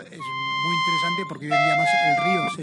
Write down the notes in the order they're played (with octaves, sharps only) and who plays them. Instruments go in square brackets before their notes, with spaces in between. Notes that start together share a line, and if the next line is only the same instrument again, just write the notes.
[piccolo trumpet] C6
[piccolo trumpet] E5 [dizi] F5
[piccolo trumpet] G#5
D6